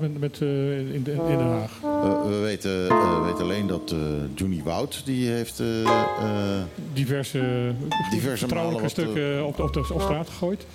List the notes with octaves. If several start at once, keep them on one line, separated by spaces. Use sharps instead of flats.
E3
D4
A3 D#4 F4
C#3 F#4 G#4 A4 C5 D5
C#4
A5
C#2 C#6
G3 G4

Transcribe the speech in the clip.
met, met, eh, in, in Den Haag. Eh, we weten, eh, weten alleen dat eh Johnny Wout, die heeft... Diverse, Diverse vertrouwelijke malen wat, stukken op, de, op, de, op straat gegooid.